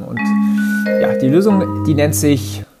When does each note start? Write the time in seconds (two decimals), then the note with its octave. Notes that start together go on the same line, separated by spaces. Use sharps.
0.17 G#3 C#4
0.58 F#6
0.86 A#4 C5 D#5
1.50 G2 D#4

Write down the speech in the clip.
Und ja, die Lösung, die nennt sich